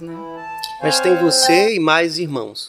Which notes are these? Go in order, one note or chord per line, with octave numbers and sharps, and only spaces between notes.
E3 E4
A5
C4 C5 C#5 F5 G#5
G#3 G5